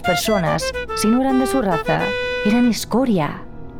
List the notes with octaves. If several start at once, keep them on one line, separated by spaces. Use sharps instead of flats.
F5
E5
D5
C5
B4
A4
G4
A4
B4
B4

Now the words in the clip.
personas, si no eran de su raza, eran escoria.